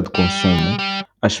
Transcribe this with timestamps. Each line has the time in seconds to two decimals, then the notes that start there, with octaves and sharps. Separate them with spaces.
0.15 G3
0.79 G3